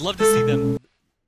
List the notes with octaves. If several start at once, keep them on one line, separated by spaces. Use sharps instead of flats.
G#3 A4
B2
C#4